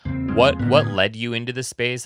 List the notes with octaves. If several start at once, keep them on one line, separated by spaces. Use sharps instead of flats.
E2 C#3 A#3 C4
F3 G#3
A2 D3 G3 A#3 B3
D#6 G#6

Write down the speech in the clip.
what what led you into the space?